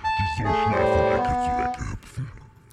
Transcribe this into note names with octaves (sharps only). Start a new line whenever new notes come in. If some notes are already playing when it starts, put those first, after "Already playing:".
A5
A3 G#4
A2 G3 C5
B3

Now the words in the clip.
die so schnell von Ecke zu Ecke hüpfen?